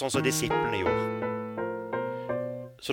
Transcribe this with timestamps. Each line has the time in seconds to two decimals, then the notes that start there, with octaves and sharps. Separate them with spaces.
0.14 D#3
0.50 F3 G#4 A#4
0.86 A2 A4 B4
1.22 A2 A4 B4
1.57 F3 A#4 C5
1.93 B2 A#4 C5
2.29 B2 C5 D5